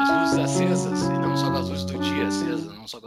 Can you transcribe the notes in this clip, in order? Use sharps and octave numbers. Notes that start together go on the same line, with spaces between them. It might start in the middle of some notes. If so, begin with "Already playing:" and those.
Already playing: C#4
E4
C#3
F#3
F#3
D4
C#3 E4
C#3
F#2
F#2
F#2 D4
G3
E3